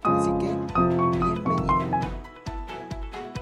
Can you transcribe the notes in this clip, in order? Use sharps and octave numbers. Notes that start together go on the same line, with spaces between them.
F2 C#3 F3 G#3 D#6
F2 C3 F3 D#6
C#6
D#6
F2 C3 D#3 C#6
C6
G#5